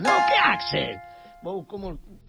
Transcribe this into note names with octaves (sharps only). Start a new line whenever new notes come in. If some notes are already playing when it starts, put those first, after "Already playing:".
F4 G#5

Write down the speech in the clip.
No, ¿qué Axel? Vos, ¿cómo?